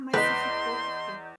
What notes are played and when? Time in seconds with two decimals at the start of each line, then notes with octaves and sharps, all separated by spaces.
0.14 E2 B4 D#5 C6 G6